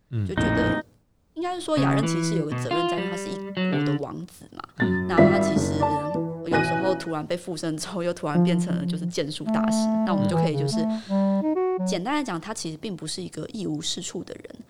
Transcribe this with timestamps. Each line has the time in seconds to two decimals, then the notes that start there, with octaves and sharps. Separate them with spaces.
0.38 A#1 F2 A2 D#4
1.77 C#3
2.03 E3
2.52 B2
2.71 F4
2.98 G3
3.57 F#3
3.72 D3
4.80 F#2 A6
5.17 G#1 G3 F4 E5 B6
5.56 F#1
5.80 D5 A5
6.14 E3
6.51 A1 B2 G#5 F#6 A#6 D#7
8.35 F3
9.45 A3
10.08 G3
10.32 E3
10.51 C#3
10.72 A3
11.09 G3
11.43 D#4
11.56 F#4
11.79 F#3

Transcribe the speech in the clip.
就觉得应该是说雅人其实是有个责任在，因为他是一国的王子嘛。嗯，然后他其实有时候突然被附身之后，又突然变成了就是剑术大师。那我们就可以就是简单来讲，他其实并不是一个一无是处的人。